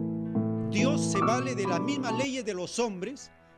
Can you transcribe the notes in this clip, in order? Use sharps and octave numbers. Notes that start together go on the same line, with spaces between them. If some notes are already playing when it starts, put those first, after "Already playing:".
Already playing: A2 E3 A3
A2
E3 A3
D6
B2 C#6 E6
G3 D4 B5 D6
B2 A5 C#6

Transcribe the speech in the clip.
Dios se vale de las mismas leyes de los hombres